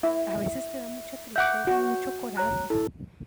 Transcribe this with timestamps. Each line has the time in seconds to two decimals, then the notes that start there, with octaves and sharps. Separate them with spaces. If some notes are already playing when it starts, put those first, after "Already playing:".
0.03 E4 E5
1.36 E5 F#5 D6 G6
1.67 F#4
2.37 C#5 A#5 F#6
2.70 E4 A4